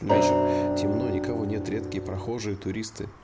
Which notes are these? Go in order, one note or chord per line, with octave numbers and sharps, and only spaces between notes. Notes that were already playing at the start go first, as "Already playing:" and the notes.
F#2 B2 C4 D4 A#5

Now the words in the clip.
вечер, темно, никого нет, редкие прохожие, туристы.